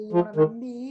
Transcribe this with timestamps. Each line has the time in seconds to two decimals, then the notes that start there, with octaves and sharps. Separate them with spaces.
0.13 F3
0.36 D#3